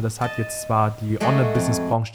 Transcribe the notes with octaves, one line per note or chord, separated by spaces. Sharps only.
D#5 A5
G#3 A3 D#4 F#4 D5 D#5
F2